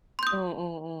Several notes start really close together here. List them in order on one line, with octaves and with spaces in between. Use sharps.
C6 G6 D#6